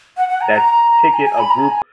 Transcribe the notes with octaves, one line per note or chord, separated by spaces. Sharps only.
F#5
F#5
A#5
A#5
G#5
G#5
B5
A#5
G#5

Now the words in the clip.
that ticket of group